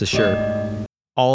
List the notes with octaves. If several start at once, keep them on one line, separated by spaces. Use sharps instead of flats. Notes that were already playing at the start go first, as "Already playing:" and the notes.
G#2 B2 A3 G4 D5 D#5